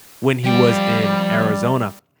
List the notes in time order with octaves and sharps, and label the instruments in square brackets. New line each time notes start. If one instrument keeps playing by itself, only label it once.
[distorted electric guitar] F3 G5 [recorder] G3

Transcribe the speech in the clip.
when he was in Arizona.